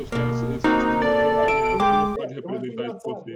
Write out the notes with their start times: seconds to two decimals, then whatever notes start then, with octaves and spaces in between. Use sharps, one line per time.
0.12 B2 A#3
0.64 A#3 C4 D#4 F#4
1.02 A4 D5
1.48 E5 D7
1.80 G#3 G5 D6